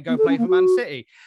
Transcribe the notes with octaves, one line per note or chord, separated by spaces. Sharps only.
B3
A4
C#4
A#3
F#4